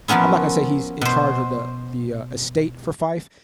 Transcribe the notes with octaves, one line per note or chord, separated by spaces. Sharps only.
F3 A#3 B3 C#4 E4
B2 C5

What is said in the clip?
I'm not gonna say he's in charge of the the uh, estate for Phife,